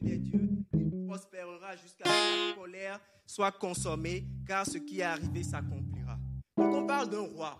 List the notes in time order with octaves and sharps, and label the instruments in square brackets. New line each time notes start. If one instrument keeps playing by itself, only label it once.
[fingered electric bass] A#1 G#2 B2
C2
E1 G3 G#3
D#2 D#3 E3 G#3
F#3
[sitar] G#3 F4
[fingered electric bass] C2
C#4 D4
E1 F#2 C3 D4
C2
[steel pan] G#3 E4 G4 G#4 D5 F#5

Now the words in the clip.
des dieux. Il prospérera jusqu'à ce que la colère soit consommée, car ce qui est arrivé s'accomplira. Donc on parle d'un roi,